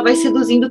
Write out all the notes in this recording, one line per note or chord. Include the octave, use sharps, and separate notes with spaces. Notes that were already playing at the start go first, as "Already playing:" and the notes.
Already playing: E4